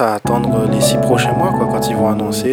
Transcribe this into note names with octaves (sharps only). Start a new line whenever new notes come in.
C#2 G#5
B2 E5
C#2 C#5
D5
A3
E5
B2 F#5
G#5
C#2
G#5
A3 A5
G#5
A3
G#5
G#2 E5
A3